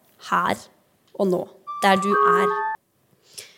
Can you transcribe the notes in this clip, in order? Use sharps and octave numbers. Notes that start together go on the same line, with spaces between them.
D6
G#4 C#6 D#6 G6
A5